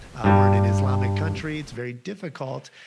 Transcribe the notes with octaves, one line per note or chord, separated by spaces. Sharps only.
G2 G3